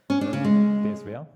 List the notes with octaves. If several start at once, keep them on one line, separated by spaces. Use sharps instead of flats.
C#4
D4
C#3
G#3